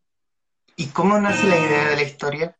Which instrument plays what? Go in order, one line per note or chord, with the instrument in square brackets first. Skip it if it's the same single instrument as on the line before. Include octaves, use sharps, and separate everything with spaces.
[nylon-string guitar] D#2 A2 F3 [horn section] D#4 [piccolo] E7